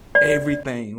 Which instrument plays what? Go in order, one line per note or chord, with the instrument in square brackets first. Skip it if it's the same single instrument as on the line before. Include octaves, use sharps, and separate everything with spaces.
[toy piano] D5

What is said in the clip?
everything.